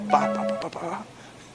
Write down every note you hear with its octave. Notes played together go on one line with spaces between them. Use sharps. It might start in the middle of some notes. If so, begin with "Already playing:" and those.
Already playing: G#3
F#5
C#5 E5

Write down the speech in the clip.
Pá, pá, pá,